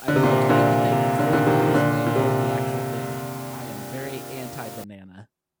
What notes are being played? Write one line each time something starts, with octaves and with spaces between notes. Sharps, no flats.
D3
C3
A#2
C3
A#2 D3
C3
D3
D#3
A#2 D3
C3 D#3
F3
D#3
A#2 D3
A#2
C3